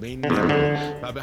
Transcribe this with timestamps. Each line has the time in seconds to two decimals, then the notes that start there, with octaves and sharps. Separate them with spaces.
0.23 D3
0.30 E2
0.36 G#2
0.43 F2
0.49 D3